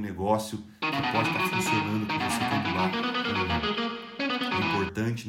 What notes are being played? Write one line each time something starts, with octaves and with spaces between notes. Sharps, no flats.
D#3
C#3
B2
D#3
E3
F#3
F#3
D#3
D#3
B2
A#2
B2
C#3
E3
F#3
A#3
B3
B3
A#3
F#3
A#2
G#3
A#3
C#4
B3
B3
F#3
E3